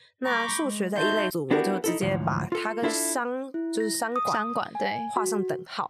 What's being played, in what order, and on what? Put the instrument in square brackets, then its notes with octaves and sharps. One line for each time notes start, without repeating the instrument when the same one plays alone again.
[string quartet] A#5 B5 C#6 D6 G6
G#3
D#4 F#4 E5 A5 C6 G6
[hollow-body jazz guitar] B3 D4 E4 F#4 G4 A#4
D#4 E4 A4
D2 G#2 E3 F3 C#5
F4 A4
D4 E4 F4 A4 E5
[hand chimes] E4
A#6
D#6
G#5
F#4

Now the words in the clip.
那数学在一类组，我就直接把它跟商就是商管商管对画上等号。